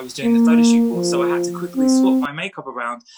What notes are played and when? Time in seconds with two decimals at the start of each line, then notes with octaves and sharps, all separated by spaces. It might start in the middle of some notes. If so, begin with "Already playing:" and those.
0.24 A#3
0.95 F3
1.77 C4